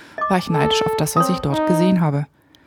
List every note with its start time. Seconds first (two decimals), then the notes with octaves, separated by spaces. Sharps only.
0.18 D#5 D6
0.51 A4
1.16 C4 C#5 D#6
1.50 D#4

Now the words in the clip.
war ich neidisch auf das, was ich dort gesehen habe.